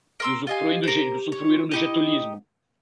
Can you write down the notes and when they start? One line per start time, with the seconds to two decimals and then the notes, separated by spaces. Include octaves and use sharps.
0.20 A#4 C6 E6
0.47 F4 G4 D#5 G#5
0.83 A#4 C5
1.32 C#5
1.49 F4
1.71 D#4 E4 G4 D#5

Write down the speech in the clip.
que usufruem do, usufruíram do getulismo.